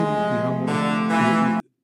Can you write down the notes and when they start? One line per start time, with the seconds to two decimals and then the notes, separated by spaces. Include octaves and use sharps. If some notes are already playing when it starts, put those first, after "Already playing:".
Already playing: C3 F3 G#3 A3
0.68 D3
1.09 E3